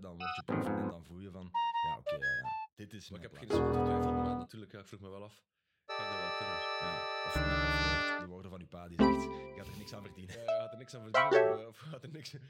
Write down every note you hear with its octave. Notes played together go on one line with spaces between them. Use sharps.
F#5 D#6 E6
A1 F#2 D#3 B3 C4
F2 G#2
A#5
A#5
D5
G#6
A5
E1 F#4 G#4
B3
G4 A4 D5 D#5 E6
C#2 D#3 D4
C#2 A3 C4 G4 B5 D7
E5
C5 E5 F5 G5 B5 C#6
F#4 G4 A4 C#5 E5